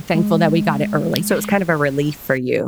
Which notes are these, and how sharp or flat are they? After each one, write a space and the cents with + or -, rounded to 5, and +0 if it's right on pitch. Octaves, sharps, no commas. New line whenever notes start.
G#3 -5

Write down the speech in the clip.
thankful that we got it early So it was kind of a relief for you.